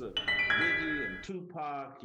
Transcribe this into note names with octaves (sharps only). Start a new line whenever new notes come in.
F#7
B6
D7
G#6
B6